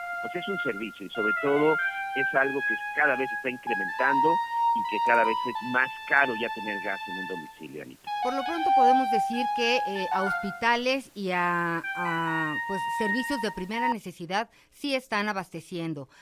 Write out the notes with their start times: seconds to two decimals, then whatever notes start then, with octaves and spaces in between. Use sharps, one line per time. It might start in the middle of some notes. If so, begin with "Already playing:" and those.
Already playing: F5
1.15 F5
1.36 E5
1.47 F#5
1.57 F5
1.79 G5
2.41 G#5
3.67 G#5
3.88 A5
3.99 B5
4.09 A#5
4.84 B5
4.92 A#5
5.24 B5
5.55 A5
8.07 G#5
8.23 F#5
8.39 F#5
8.46 G#5
8.54 G5
9.33 G#5
9.95 A5
10.11 F#5
10.26 F5
11.83 G5
12.05 B5
12.27 A#5
12.46 A#5
13.73 A#5